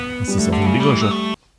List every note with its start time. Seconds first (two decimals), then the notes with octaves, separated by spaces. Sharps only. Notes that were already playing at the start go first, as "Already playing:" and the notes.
Already playing: B3
0.28 G3
0.38 D3 A3
0.52 D3
0.66 C#3
0.80 G3
0.90 E3
1.01 F#3
1.11 A3